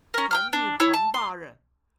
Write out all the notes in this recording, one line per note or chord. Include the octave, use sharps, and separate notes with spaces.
C#4 A#4
G5 A#5 F6
D4
E4 C#5
A5
C6